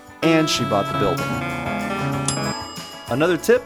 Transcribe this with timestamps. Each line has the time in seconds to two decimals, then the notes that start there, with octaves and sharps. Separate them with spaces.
0.22 F3 E4
0.59 C#3
0.94 C#3 E4
1.18 C#4
1.30 E2
1.41 F3
1.65 F3 G#3
1.90 G3
2.01 C#3
2.13 G3
2.36 E3 G#3